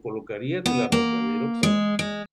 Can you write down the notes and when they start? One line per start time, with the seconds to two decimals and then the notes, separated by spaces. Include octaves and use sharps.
0.66 B3
0.92 A#3
1.63 G#3
1.99 G#3